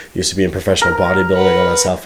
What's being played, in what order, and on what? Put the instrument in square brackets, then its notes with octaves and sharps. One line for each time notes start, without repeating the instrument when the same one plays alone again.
[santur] A#4
[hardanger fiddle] B4 F#5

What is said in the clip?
Used to be in professional bodybuilding, all that stuff.